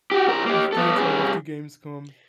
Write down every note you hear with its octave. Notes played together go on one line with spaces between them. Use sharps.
F#4 G4
B1 A#4
A#3 G4
B3 A4
C2 G#4